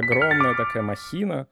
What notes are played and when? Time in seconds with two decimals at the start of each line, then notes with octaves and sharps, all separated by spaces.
0.03 B6
0.12 C#7
0.22 F6
0.31 A6
0.41 D6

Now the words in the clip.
огромная такая махина,